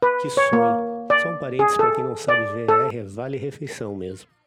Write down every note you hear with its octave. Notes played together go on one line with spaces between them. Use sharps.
B4
C#5
A#3
D5
G#4
A4
D5
A4